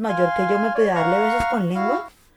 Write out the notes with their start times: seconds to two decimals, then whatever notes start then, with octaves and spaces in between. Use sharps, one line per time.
0.09 F5 G#5 C6
0.75 C#5 D5
0.95 F5 F#5 A#5 C#6
1.75 E4 F#4 F5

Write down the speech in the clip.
mayor que yo, me pedía darle besos con lengua?